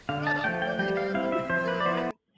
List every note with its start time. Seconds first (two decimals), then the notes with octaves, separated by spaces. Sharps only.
0.09 D3 F5
0.27 A5
0.44 F3 A3 G5
0.62 G5
0.79 G3 G5
0.97 F5
1.14 C4 E4 F5
1.32 E5
1.50 F3 C5
1.68 B4
1.80 D5
1.86 B3 E4 C5